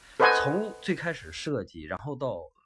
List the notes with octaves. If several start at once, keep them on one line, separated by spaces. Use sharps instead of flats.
A4 B4 C5 D#5 F#5 G#5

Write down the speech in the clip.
从最开始设计，然后到。